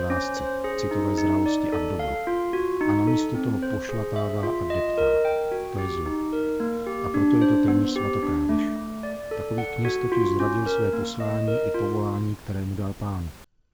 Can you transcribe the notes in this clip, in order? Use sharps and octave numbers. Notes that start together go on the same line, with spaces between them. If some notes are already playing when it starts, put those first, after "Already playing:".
Already playing: C5
C#4
C5
G#4
D#4
D#4
D5
A4
F5
F4
F#4
D#4
A4
C4
C5
G#4
E5
F4
D#5
A#4
G5
F#4
G4
D#4
A#4
A#3
G4
D4
C5
B3
G4
D4
A3
A3
D5
A4
F#5
F#4
F4
C#4
A#4
A#3
D#5
A#4
F4